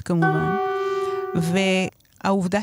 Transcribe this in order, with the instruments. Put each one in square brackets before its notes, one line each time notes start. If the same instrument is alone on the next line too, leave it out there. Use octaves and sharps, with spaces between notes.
[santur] F#4 [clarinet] G4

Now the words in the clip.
כמובן. והעובדה